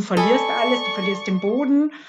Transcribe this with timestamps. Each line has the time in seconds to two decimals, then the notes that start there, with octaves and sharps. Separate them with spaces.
0.17 A4 D5 D#5 G#5 B5 C#6